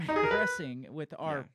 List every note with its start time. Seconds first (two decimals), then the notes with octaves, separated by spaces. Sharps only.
0.08 D#4
0.16 G#4
0.23 A#4
0.31 B4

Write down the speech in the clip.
digressing with our Yeah.